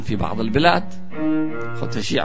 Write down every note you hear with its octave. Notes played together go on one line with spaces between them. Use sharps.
F#3
D#3
A#2